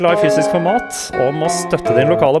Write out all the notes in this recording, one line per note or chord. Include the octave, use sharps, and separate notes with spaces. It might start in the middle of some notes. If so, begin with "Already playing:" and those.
G#3
C#4
G5
F#5
F#4
F3
A2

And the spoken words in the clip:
glad i fysisk format, om å støtte din lokale